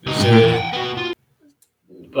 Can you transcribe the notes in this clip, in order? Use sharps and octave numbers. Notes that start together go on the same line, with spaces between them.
C#2 D#4
G4
E2 E3
F#5 G5
B3 F#4
F4